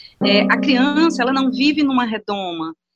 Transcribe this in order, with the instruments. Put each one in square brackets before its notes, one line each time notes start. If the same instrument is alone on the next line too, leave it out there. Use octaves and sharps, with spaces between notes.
[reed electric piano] G3 A#3 C4 G#4 D5 D#5